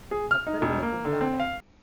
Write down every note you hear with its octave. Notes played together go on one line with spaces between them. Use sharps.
G#4
F6
D#4
E1
A#3
D3
C4
F5